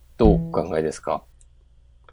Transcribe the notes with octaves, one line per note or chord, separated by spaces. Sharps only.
E3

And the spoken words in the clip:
どうお考えですか？